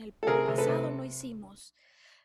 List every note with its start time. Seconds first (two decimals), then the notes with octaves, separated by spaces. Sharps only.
0.23 A4
0.27 C3 G#4 A#4
0.48 C3
0.58 A4 B4
0.68 C3